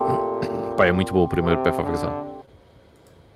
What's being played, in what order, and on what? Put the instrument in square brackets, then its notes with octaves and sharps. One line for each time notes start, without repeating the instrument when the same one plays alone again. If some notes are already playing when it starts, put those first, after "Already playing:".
Already playing: [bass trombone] A#2 [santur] A3 C4 G4
[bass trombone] C3
D3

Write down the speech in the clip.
Pá, é muito bom o primeiro of Exile.